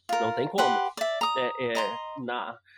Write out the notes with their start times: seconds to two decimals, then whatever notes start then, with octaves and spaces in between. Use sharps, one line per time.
0.09 F4 A#4
0.58 G4 B4 F#5 C6
0.97 D5 E5
1.21 A#5 D#6
1.75 D#5 A#5 C6